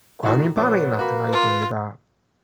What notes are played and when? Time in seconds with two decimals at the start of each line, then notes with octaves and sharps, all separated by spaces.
0.23 A2 D#3 F#4
0.56 A#1 F#3 B4 D6
0.99 A#3 F#4 B5
1.33 F4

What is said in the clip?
과민 반응이 나타나게 됩니다.